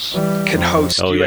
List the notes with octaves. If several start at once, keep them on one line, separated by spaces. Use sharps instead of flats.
E3 G3
F2 C4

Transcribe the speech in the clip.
can host Oh, yeah.